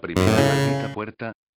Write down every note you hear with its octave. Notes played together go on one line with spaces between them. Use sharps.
F#2
A2
C#3